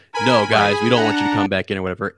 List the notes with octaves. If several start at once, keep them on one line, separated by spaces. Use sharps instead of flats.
A#4 G#5 B5
G#4 G#5 B5
D4 F#5 A#5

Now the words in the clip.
"No, guys, we don't want you to come back in" or whatever.